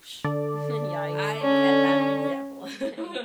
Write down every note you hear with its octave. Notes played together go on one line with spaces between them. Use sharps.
D3 A4 D5
C#4